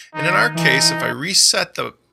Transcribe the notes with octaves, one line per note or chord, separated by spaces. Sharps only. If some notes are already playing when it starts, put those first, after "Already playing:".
D#3 D#4
E3 D#4